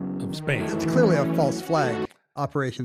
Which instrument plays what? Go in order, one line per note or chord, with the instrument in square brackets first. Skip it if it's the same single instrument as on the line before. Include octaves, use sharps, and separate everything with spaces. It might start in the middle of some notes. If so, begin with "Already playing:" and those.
Already playing: [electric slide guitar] F#2 C#3 F#3 B3
[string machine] D#3
[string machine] E3 [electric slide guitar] F#3 A3 E4 A4
[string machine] C#4
F#4
[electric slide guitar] D#3 A3 D#4 A4